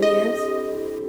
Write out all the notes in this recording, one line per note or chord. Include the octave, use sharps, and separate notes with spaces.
D#5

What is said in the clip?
vidas